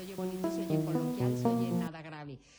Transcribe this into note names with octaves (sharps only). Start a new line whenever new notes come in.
F#3
E4
D#3
B3
B2
A#3
F3